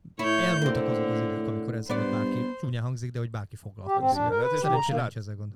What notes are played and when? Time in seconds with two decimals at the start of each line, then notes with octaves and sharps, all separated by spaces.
0.19 A2 E4 C#5 G6
0.62 D3 A#3 C4
1.89 G2 B3 C5 D5
3.86 G4
3.98 C4
4.13 D4
4.29 A#4
4.41 B4
4.62 G4
4.75 A#5
4.87 A#3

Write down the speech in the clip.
elmúltak azok az idők, amikor ezzel ott bárki, csúnyán hangzik, de hogy bárki foglalkozzon. Hát igen, hát és Szerencsére most lát- gond.